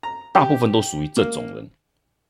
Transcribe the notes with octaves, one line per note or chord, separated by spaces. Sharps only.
A#5
G4
A#3